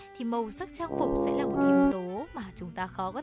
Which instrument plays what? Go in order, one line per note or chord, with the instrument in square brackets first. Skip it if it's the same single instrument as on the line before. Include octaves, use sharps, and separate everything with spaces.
[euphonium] C#2
[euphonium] F#3 [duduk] C#4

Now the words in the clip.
thì màu sắc trang phục sẽ là một yếu tố mà chúng ta khó có